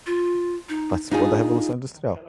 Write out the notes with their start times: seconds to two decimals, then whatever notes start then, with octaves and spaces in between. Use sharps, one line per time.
0.06 F4
0.69 D#4
1.11 D4 D#4 F4 G#4